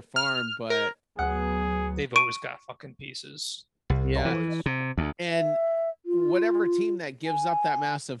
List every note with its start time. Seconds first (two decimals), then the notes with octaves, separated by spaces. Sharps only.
0.16 F6
0.70 A#4
1.19 D2 F#3 B3 G#4 F#5
2.16 C#6 D7 D#7
3.90 C2
4.25 E3
4.66 C3
4.98 D2
5.30 E5
6.06 F4
7.25 G#5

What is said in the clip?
farm, but They've always got fucking pieces. yeah. Always. And whatever team that gives up that massive